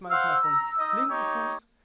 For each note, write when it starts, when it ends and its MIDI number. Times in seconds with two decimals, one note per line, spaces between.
0.10 0.37 72
0.10 0.37 77
0.10 0.37 78
0.10 1.10 88
0.43 0.70 82
0.77 1.02 63
0.77 1.02 75
0.77 1.02 87
1.08 1.56 63
1.08 1.56 67
1.08 1.56 73